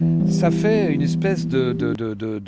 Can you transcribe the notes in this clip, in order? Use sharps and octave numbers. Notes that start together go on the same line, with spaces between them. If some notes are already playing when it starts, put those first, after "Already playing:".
Already playing: E3 B3
G3
E4
B3
E3
A#3
G4
D4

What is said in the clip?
ça fait une espèce de, de- de-